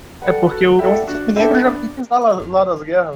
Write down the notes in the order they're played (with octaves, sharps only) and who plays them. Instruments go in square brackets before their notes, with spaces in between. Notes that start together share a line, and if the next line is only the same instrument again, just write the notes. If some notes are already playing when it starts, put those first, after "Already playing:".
[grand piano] G4 B4 [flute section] A4 D5 F#5
[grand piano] B4
F#4 A4
[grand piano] E4 G4 [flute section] A4 D5 F#5
[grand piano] D4 F#4
[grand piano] C4 E4 [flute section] D4 A4 E5
[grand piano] E4
B3 D4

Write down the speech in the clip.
É porque o o uniforme negro já vem lá, lá das guerras.